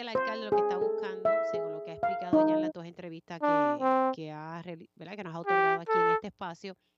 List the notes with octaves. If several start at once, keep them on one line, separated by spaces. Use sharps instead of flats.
C5
G#4
A4
E5
G#4
F5
D#4
D4
C4
G4
A4